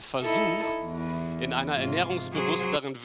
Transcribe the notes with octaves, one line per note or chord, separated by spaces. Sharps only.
D#4 E4 A4
E2
G#2 C3 F4
F#3 G#4 C5